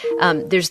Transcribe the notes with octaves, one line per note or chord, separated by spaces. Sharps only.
A#4
E4
A#4